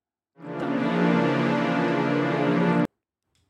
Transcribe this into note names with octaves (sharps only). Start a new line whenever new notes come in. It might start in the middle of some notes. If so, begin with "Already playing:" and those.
C#3 E3 F3 A#3 D4